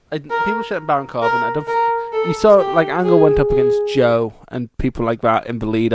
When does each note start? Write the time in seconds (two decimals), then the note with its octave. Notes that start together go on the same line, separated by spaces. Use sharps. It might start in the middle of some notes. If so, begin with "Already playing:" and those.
0.30 A#4
1.22 A#4
1.67 A#4
2.13 A4
2.59 G4
3.04 G#4
3.50 G#4